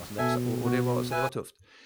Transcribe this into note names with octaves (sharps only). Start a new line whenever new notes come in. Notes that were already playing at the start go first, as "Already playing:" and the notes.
B2 A4 E5 G#5
B2 F#4
B4 E5 G#5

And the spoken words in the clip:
Och sånt där. Och, och det var, så det var tufft.